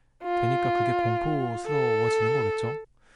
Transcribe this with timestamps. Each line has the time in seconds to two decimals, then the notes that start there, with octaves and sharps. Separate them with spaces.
0.23 F4
1.67 A4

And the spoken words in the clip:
되니까 그게 공포스러워지는 거겠죠?